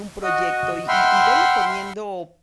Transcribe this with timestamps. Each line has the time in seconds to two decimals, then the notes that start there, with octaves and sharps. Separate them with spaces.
0.23 F#4 D#5
0.88 E5 F#5 G5 B5 C6 F6